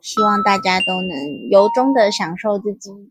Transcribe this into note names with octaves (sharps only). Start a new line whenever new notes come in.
E6
F7
A#5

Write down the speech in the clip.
希望大家都能由衷的享受自己